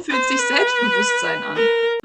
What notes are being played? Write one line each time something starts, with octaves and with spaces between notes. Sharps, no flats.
C5
B4
A#4